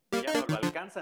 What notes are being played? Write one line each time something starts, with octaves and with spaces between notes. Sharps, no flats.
G3 A#3
D#4
A#3 D4
D#3
D3 F3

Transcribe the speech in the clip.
ya no lo alcanza.